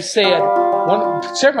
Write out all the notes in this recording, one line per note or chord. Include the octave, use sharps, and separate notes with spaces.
G3 F5
G3
F4
G3
G3
F4
F4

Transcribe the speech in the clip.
said, one, several